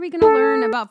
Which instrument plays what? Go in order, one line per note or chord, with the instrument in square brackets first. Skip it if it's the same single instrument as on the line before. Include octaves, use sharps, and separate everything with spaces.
[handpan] A4